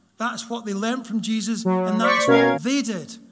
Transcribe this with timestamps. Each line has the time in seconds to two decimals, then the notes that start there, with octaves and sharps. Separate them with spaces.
1.65 F#3
2.02 C5 D5 C#6 B6
2.27 B2 C#4 A#4 F5 G#6